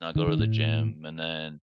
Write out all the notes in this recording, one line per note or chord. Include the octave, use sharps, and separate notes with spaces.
D#3
D#3
A2